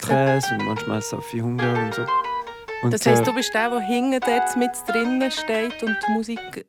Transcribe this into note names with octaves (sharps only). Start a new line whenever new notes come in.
G#4 G#5
G#4 G#5
G4 G5
B4 B5
A#4 A#5
A#3 D4 G4 G#4 G#5
A4 A5
A#4 A#5
C5 C6
B4 B5
A#4 A#5
A4 A5
G#4 G#5
A4 A5
G#4 G#5
F#4 F#5
B3 D#4 F#4 G#4 F#5
F4 F5
D#4 D#5
D#4 D#5
D#4 D#5
E4 E5
D#4 D#5
G4 G5
G#4 G#5
F#4 F#5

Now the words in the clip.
gesagt. Stress und manchmal so viel Hunger und so. Und, Das heisst, äh, du bist der, der hinten dort mit drinnen steht und die Musik